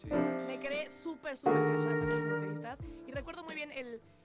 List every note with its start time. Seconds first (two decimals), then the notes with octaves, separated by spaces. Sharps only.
0.11 C3 F3 D4
1.46 D3 D#3 A3 F#4 G#4 A#4